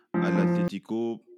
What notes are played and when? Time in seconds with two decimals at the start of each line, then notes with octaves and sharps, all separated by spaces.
0.14 F3
0.35 F3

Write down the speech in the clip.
à l'Atlético,